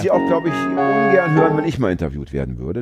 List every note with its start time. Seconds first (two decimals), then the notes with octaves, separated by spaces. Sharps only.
0.12 F#1 A#5
0.46 F#2 G#4
0.77 C#3 C#5 F#5
1.36 C2 D#3 A4 G5